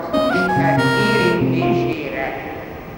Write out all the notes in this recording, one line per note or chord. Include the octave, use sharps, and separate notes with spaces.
C#4 D#5
F#5
F#3 F5
G#5
C#3
G#5
C3 A#4
G#3
F3
C3
F4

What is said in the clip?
az Isten érintésére